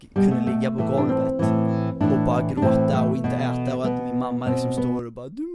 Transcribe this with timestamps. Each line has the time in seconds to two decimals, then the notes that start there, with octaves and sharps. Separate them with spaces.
0.16 B2 G3
0.31 A3
0.47 A3
0.78 A2 E3
0.97 D4
1.09 C4
1.39 A2 E3
2.00 A2 E3 D4
2.57 D4
2.62 A2 E3 C4
2.93 A3
3.24 B2
3.84 B2 B3
4.46 B2 C4
4.77 B3